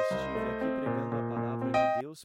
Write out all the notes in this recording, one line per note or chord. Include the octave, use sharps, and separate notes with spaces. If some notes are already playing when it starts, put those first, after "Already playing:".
Already playing: C5 D#5
C2
A3
C4
A#2
A#2
A#2
C4
D#5 G5